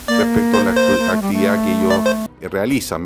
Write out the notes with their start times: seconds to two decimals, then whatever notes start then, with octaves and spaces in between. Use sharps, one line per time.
0.08 A#3 D5
0.54 C5
0.76 C5
0.99 A#3
1.10 A3
1.22 G3
1.33 A3
1.90 D5
2.06 C5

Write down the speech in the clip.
respecto a la actividad que ellos eh, realizan.